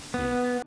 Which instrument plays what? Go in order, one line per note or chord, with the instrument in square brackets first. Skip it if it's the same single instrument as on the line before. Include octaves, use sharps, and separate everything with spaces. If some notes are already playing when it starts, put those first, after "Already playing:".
[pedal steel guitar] B3